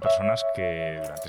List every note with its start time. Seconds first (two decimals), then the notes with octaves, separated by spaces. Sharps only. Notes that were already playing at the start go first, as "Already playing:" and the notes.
0.02 C#5 E5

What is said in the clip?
personas que durante